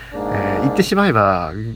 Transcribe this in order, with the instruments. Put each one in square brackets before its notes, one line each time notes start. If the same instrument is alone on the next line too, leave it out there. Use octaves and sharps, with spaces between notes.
[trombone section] G#2 A#3 D4